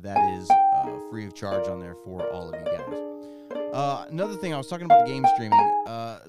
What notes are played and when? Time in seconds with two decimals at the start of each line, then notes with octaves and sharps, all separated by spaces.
0.16 D#4 G#4 G#5
0.50 G5
0.84 D#4 G#4
1.51 F4 A#4 D5
2.19 F4 A#4 D5
2.53 D#5
2.66 D5
2.79 C5
2.87 D4 G#4 D5
3.50 C5
3.55 D4 G#4 D5
4.23 D#4 A#4
4.90 D#4 A#4 F5
5.24 G5
5.52 A#5
5.58 D#4 G#4 G#5